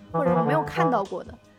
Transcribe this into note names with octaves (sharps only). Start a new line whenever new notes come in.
E3
F3
E3
D3
E3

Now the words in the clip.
或者我没有看到过的。